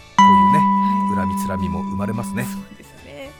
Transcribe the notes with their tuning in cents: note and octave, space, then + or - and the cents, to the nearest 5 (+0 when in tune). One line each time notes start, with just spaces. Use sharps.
G3 +0 B5 +0